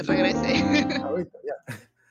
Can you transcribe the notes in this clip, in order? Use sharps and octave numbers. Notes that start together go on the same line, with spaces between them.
D#2 D#3 C#4
C4
A#3
C4
G2 D#3